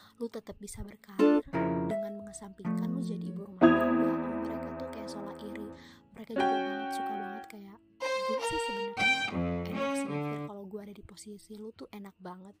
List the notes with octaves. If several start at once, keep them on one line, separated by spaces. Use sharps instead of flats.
D4 F4 A4 A5
F2 C#3 F3 E4 A#4
E5
F3 A3
E2 C4 E4 D#6 G#6 F7
C#4 F#4 G5
C5
A#4
G5
F2
C#4
D3